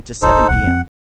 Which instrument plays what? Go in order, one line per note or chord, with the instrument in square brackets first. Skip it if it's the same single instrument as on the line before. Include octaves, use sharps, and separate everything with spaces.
[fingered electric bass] D#1 A1 [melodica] D#4 A4 C5
[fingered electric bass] D#1 B1 A#2 [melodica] F#5
[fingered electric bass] F2 C4